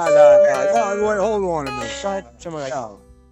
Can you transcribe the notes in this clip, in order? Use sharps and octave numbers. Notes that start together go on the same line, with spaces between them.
D5
G3
A#3
G#4
C#4